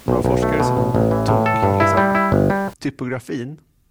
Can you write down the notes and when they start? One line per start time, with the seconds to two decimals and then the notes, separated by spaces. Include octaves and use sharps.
0.08 B1
0.25 B1
0.43 A3
0.60 B2
0.77 A1
0.95 A1
1.11 E3
1.28 A2
1.46 A4
1.63 G2
1.80 E4
1.97 G3
2.15 E4
2.32 G1
2.50 G3